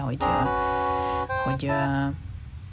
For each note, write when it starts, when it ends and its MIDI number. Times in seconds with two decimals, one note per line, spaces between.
0.21 0.43 60
0.21 0.43 62
0.21 0.43 68
0.21 0.43 82
0.44 1.23 61
0.44 1.23 66
0.44 1.23 71
1.29 1.54 72
1.29 1.54 79
1.69 1.85 64
1.69 1.85 81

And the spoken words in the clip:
hogy, hogy